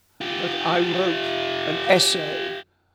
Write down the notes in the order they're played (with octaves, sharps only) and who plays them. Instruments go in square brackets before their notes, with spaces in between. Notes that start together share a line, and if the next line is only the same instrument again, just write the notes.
[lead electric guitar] F4 G4